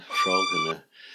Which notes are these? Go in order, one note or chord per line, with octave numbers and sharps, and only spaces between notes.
D6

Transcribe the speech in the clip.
frog and a